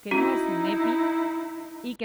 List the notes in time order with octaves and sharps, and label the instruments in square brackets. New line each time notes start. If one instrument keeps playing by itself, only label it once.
[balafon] C#4 F#4 [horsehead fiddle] D#4 E4